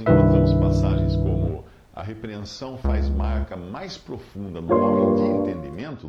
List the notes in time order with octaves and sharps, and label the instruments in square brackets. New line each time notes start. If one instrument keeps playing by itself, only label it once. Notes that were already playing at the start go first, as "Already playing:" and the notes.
[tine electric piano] C2 G2 D#3 E4 B4 E5
[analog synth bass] C#2
[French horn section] G2 A#3 D4 [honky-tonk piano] F4 C#5 C6